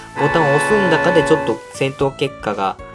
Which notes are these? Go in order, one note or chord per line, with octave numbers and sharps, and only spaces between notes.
A#2 C#3 C#4 B4 A5